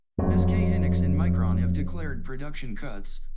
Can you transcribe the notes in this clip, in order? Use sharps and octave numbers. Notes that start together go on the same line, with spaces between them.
F2 F#3